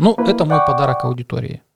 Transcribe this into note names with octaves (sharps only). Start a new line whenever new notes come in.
A#3 E4 B4
D5 F#5 G5 C#6 D6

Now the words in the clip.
Ну, это мой подарок аудитории.